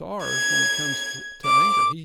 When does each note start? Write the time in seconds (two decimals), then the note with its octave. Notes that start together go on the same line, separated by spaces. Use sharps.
0.24 G#6
1.46 D6